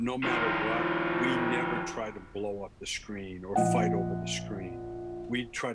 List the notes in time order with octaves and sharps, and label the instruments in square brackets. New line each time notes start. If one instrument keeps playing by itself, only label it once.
[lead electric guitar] D#3 F3
[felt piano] A#1 D#5 F#5